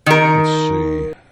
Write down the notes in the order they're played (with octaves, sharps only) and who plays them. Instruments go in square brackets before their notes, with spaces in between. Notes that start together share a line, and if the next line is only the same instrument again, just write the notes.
[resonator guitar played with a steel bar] D#3 A#4